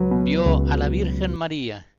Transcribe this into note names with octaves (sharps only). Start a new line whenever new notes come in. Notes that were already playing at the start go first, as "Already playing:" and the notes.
Already playing: C#2 F#3 B4
B2
C#2